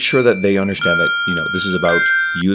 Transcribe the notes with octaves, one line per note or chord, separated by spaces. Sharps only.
D7
F6
G6 C7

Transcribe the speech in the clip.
sure that they understand that, you know, this is about you,